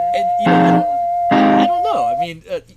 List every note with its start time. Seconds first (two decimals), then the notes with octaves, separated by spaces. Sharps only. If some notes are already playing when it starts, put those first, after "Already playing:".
Already playing: F5
0.46 F3 C4 D#4 G#4
1.31 G#3 C4 D#4 G4
2.17 F5